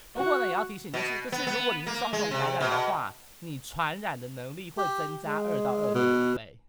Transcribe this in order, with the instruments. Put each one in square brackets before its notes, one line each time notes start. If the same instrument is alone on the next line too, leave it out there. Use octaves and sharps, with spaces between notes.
[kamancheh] F#4
[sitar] B2
B3
B3
A#3
G#3
C3
B2
[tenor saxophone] G4
G#3
B2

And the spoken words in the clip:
不过呢，也要提醒，就是就是如果你是双重感染的话，你传染的能力会增加二到二点五倍。